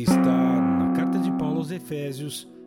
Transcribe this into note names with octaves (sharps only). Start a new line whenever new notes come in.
F#3 C4